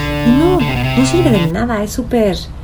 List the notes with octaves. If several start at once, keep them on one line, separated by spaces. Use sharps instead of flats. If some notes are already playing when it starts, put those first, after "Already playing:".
Already playing: D3
D3
C3
B2
C3
D3